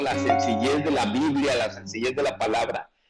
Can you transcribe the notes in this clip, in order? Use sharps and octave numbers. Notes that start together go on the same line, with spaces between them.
G2 C#4
F5 F#5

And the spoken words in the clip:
La sencillez de la Biblia, la sencillez de la palabra,